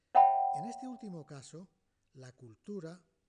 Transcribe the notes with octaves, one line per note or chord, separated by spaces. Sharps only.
C#5 E5 F#5 G5 A5 B5